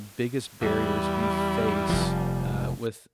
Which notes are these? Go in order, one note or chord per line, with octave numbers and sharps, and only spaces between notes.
E2 G3 E4 B4
F1 F3